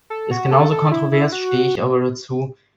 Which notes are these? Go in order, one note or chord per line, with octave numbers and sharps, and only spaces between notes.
A4
F#4
A4
A4
E4
E4
F#4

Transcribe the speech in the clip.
Ist genauso kontrovers, stehe ich aber dazu.